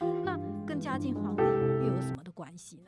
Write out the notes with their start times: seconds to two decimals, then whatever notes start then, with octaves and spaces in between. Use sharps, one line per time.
0.01 E3 F4 G4
0.24 G2
0.47 G#3
0.69 E3
0.93 G2
1.16 G#3
1.38 C2 G4 A4
1.61 C2
1.83 C3